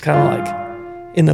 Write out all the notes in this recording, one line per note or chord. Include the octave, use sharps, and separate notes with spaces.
G#1 G2 E3 F4